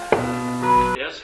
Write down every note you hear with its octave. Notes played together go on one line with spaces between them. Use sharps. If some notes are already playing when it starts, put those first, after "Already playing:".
Already playing: F4
B2
F#3 B4